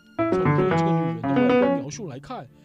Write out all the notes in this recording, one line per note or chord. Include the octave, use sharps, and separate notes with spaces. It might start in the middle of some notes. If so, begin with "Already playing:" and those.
E4
F#3
D3
F#3
E3
C#3
B3
B3
C#4